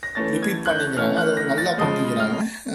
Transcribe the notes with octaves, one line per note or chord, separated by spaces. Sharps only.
A#6
E3 A3 C#4 A6
G#6
F#6
G6
E3 A3 C#4 F6
F#6
A#6
A6
C#3 F3 G#3 D#6
F6